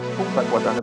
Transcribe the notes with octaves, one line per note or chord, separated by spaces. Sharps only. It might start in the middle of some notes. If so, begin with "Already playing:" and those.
Already playing: B2 F#3 A3 B3 B4
A3 A4